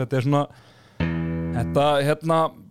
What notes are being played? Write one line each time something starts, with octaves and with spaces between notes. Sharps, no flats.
E2 E3